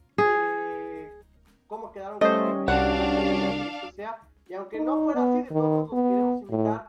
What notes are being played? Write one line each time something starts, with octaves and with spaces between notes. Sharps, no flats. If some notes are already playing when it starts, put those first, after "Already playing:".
G#4
G3 A3 C#4 C5 D#5
C2 D4 F#4 F5 F#5
D#4
B3
D#3
B3
A2